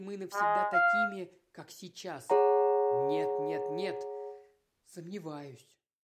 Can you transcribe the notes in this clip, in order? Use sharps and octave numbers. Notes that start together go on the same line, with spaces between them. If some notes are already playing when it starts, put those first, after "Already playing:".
G#3
F5
G#4 C#5 F#5 A#5